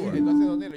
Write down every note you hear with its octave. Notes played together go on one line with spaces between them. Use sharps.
G3
E3
D4